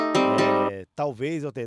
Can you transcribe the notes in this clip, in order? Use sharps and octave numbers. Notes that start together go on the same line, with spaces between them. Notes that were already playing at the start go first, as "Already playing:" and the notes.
Already playing: A3 D#4 G4
G3 C4
G3 D#4